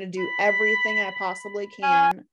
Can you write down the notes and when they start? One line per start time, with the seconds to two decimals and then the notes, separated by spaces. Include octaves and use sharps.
0.19 B5
1.83 C#4 G#5